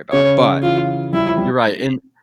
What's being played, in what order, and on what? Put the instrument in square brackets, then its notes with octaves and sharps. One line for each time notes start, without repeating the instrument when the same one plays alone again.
[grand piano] C#3 [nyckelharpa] C#5
[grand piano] E3 [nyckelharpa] F4
[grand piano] G3 [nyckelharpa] E4
[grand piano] F3
G3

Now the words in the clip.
about. But you're right, and